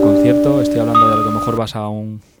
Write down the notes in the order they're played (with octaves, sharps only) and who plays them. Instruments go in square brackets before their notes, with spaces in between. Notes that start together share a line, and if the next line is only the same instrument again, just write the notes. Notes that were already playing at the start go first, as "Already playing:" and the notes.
Already playing: [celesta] D4 G4 D5
D#6